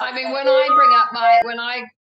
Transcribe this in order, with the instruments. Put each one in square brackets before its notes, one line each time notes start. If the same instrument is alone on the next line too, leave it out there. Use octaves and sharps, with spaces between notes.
[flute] C5
D#6
F5